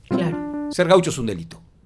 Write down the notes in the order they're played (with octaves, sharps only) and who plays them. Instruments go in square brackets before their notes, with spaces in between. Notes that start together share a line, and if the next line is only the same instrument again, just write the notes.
[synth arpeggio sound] B2 G3 C4 E4 [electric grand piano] F4
[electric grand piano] D4
D4